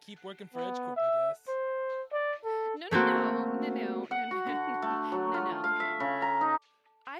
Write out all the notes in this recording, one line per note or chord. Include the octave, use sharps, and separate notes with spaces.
B3
E5
C5
D5
A4
A3 A#3 C4 F#4
F#5
F#4
D3
A3
F#3
F4
F5
E5
C#3
A#5
D#4